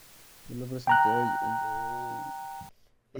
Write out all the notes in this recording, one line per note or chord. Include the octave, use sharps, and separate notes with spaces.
G5 A#5 F#6